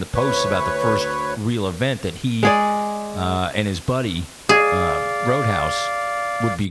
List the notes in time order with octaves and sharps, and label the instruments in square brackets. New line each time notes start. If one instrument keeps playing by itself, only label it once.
[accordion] D2 B4 C#5
[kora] G#3 G#4 D5
[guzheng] G#4 [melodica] D5 F5